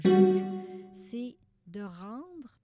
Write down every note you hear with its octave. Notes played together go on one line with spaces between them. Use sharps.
G3 F#4